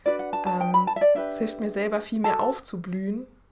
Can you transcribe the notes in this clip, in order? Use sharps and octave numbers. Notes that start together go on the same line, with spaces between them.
D4 F#4 B4 D5
F#5
A5
A5
G5
B5
A5
E5
D5
D4 G4 B4 E5
F#4 A4 A5